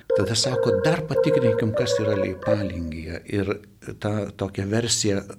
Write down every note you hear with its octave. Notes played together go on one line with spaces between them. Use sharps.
A#4 C5
C#5
A#4 C5
A#4 C5
D5
B4 C#5
C5 D5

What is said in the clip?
tada sako, dar patikrinkim, kas yra leipalingija. Ir ta tokia versija,